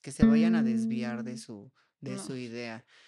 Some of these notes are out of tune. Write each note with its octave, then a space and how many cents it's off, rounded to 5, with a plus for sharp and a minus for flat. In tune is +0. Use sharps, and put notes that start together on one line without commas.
A3 +35